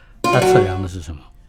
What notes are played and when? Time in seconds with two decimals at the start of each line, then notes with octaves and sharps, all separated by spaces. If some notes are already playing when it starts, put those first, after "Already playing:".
0.24 F4
0.33 G3
0.42 F#3